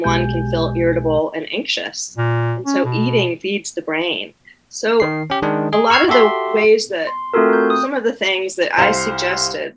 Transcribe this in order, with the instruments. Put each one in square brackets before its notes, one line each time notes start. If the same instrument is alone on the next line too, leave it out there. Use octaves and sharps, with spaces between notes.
[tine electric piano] B1 B2 G#3 G4 G#5 G6
[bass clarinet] A#2
C#4
B2
[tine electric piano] D#3 C7
C#4 G4
D#3 G#3 D4
G#4
C#6 E6 F6 G#6 C7
F#4 G4 A4 E5 C6
[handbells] C6
A3 C4 F4 F#4 A4 A#4
C4 G6
D#6
[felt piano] C2 C5 F5 C7 C#7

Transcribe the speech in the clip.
one can feel irritable and anxious. And so eating feeds the brain. So a lot of the ways that some of the things that I suggested